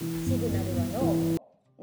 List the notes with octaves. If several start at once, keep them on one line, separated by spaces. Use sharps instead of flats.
E3
G1
G1
G1
E3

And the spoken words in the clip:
シグナルはノー。